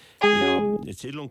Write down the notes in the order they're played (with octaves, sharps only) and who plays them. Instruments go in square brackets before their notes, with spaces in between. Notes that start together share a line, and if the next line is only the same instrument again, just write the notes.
[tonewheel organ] G#3 [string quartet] G#4
[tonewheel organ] C#4 F#4
G#3